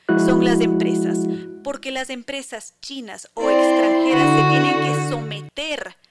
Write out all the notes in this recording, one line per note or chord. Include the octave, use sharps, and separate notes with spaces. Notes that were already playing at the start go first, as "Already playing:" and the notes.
F3 G#3 E4 F#4 F#6
C4 E4 D5 C6
D3 F#4